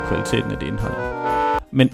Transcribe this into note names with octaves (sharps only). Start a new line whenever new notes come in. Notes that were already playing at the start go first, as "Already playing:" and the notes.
Already playing: D3 F3 A#4 C5
F#3
F#3
B2 C5
B4
D4 A#4
A4 B4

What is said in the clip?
kvaliteten af det indhold. Men